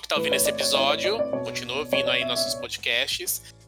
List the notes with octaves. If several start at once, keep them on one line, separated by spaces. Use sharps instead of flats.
A2 E3 B4
B4
C#5
D5
C#5
A2 E3 C#5
C#5
D5
D5
B2 C#5
B2 C#5
D5
E5
E5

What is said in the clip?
que está ouvindo esse episódio, continua ouvindo aí nossos podcasts.